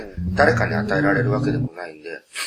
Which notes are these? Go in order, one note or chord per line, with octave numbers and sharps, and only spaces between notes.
F2
F#2
G#2
A#2
G#3
D3
B2
D3
B2